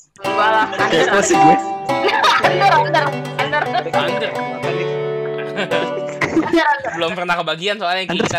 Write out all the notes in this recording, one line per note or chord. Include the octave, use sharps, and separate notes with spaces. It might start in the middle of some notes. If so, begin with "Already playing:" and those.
A2 G3 E4 G4
E4 G4
F#4 A4
E4 G4
C#4 E4
D3 G3 A3 C#4
A3
C#4
B3
B3
A3 C#4
B3
B3 D4
B3
B3
D3 F#3 A3
B3 D4